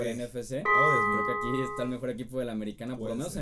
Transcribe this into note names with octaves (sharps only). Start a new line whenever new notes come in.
G#4 C6 B6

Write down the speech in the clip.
de la NFC, Oh, Dios mío. creo que aquí está el mejor equipo de la americana, por lo menos ser.